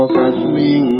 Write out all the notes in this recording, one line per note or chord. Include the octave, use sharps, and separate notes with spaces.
E4
B1 F#4
B2 F#3 B3 E4
B1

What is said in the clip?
กัสมิง